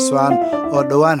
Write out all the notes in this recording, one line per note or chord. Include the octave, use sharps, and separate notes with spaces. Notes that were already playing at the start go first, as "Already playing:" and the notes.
Already playing: C4 C5
F4 F5
E4 E5
D4 D5
E4 E5
D4 D5